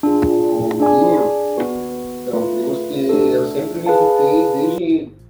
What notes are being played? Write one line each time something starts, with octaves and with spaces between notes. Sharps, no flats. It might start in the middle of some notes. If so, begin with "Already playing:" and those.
D4 F4 G#4
D4 G#4 D5 G#5
B3 F#4 B4
A3 F4 B4
A3 D4 F#4 A4
G#4 B4 F5 A5
F4